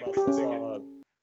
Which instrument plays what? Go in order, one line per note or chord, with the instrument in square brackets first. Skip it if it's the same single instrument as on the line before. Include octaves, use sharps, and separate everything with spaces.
[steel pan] G4
G4
C#4
A4